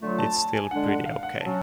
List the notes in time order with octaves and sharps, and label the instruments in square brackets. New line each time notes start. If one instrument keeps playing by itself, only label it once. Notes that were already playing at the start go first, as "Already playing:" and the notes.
[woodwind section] D3 F#3 A3 F4
[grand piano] A5
A5
G#5
[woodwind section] D3 G#3 D4 [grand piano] F#5
[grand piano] F#5
F5
F#5
[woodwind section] F#3 C#4 F#4 [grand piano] A5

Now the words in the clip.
it's still pretty okay.